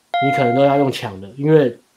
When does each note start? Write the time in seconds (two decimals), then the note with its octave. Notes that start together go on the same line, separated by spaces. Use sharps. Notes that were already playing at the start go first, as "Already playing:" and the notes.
0.14 F5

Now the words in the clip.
你可能都要用抢的，因为。